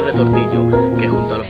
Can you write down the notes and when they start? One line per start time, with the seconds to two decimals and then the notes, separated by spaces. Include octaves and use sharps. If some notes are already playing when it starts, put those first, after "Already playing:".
Already playing: A#4
0.14 A#2
0.32 G#3 G#4
0.52 A#2
0.72 C4 A#4
0.91 A#2
1.12 G#3